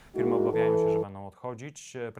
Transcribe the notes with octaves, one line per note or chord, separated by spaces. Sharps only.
G#3 A#3 D#4 E4 F#4
E3 A4